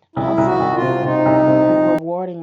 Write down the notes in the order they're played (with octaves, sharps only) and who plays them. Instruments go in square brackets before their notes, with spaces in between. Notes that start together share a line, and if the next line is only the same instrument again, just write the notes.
[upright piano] C2 [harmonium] E4
[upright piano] C2
[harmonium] F#4
[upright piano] C2
[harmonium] F4
[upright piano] C3
[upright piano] C3 [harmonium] D#4
[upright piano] C2
C3
F3